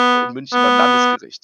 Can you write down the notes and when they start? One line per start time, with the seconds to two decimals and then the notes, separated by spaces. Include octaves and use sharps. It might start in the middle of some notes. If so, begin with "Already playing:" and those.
Already playing: B3
0.54 B3